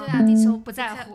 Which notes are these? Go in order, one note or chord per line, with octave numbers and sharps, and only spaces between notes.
D#3
C4
A3